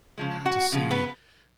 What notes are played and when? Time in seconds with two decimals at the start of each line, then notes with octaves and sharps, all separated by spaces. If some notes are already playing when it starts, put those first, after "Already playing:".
0.18 C#3 F3 G#3
0.45 F#4 F#5
0.72 C#3 F3 G#3
0.91 B3 B4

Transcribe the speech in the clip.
uh, to see